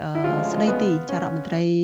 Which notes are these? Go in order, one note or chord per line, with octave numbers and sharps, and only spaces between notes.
E4
D2 C#3 F3 G#3 F4
B3
C#4